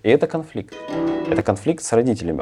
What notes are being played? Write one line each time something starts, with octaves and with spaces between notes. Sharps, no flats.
B4 D#5
E3 G3 D4
F#4 B4 E5
E3 C5